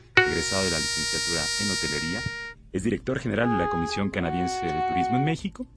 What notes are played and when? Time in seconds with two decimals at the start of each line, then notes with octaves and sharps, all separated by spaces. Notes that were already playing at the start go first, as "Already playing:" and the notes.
0.17 F#4 A#4
3.41 G#4
4.22 F#4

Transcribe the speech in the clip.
egresado de la licenciatura en hotelería, es director general de la Comisión Canadiense de Turismo en México